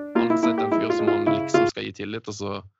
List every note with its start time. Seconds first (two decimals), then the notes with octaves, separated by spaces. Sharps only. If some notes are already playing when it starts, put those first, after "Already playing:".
Already playing: D4
0.15 A#3 F4
0.30 E4
0.43 A#3 E4
0.58 G4
0.71 G#3 E4
0.90 F4
0.99 G#3
1.08 F4
1.27 C#3 E4
1.54 C#3 F4